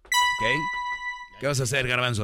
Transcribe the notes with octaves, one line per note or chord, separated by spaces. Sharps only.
B5 B6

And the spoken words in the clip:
¿ok? ¿Qué vas a hacer, Garbanzo?